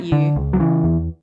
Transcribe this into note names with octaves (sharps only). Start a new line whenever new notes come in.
D3
C#2
F#3
C#3 E3
E2